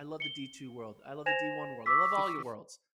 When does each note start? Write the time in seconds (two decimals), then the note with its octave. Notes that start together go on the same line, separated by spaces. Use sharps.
0.20 C#7 G7
1.26 C5 G#5 G#6 A#6 E7 F7
1.86 C#6 D6 E6 B6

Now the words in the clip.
I love the D two world. I love the D one world. I love all your worlds.